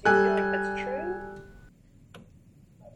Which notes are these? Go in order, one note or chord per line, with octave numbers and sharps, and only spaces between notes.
G3 A4 G#5 F#6